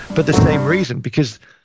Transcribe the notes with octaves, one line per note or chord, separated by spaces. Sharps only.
G2
D#3 F#3 A3 C4
G2